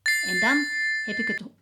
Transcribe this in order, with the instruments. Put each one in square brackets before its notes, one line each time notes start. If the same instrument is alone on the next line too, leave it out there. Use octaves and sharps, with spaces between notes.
[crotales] A6 C7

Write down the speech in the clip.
En dan heb ik het